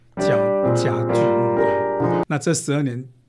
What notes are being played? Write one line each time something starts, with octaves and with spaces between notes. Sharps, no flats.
G3 D4 G4 D5
A#2 G#3 C4
G3 A#3 F4
G#3 D4 G4 A#4 D5
D3 F3 G#3 D#4